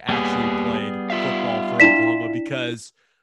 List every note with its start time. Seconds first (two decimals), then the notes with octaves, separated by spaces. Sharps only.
0.09 G3 A#3 B3 G4 G#4
1.10 F4 E5 F5
1.80 D4 E4 D5 B6 E7